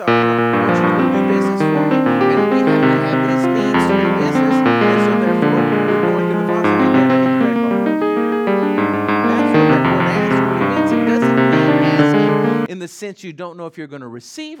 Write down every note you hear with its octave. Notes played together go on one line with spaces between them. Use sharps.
A#2
A#2
A#2
G2
F3
G2
C4
G3
G3
G3
D#3
D4
C4
A#2
G4
G#3
C4
D#3
C3
C3
C3
C4
F4
G#3
F2
G3
F2
D3
C4
C4
A#2
G#3
G#3
A#3
F3
D3
A#2
G#3
G#3
F3
F3
G#3
F3
G#2
C4
C3
C4
C4
A#3
A#3
G3
D#4
G#4
A#3
G#4
G3
D4
G#2
G#2
G#2
A#3
D4
D#3
C3
F2
F2
G#3
C3
C3
G2
D#4
A#3
A#3
C3
C3
D#3
D4
D#3
D3
G#3
D3
A#3